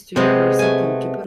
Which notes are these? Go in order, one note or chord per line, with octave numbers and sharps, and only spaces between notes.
C3 G#3 B3 C4
A3 G#5